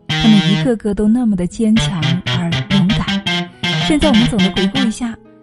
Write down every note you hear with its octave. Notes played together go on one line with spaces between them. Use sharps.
D#3
D3
C3
B2
C3
D3
D#3
G3
F3
F3
D#3
F3
G3
F3
D#3
F3
G3
G3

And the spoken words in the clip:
她们一个个都那么的坚强而勇敢。现在我们总的回顾一下，